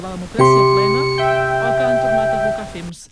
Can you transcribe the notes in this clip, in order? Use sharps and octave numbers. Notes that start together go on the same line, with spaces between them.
C3 G4 C6 C#7
E5 G5